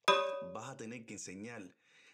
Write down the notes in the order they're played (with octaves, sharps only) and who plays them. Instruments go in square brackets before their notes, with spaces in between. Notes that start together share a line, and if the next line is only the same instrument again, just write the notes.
[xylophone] G4 C#5 D5 B5 D#6 E7